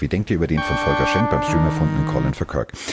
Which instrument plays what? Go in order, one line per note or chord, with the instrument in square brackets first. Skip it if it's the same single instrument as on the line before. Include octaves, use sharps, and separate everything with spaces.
[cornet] D4 [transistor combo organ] G5 C#6
[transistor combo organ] D#3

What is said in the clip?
Wie denkt ihr über den von Volker Schenk beim Stream erfundenen Colin for Kirk?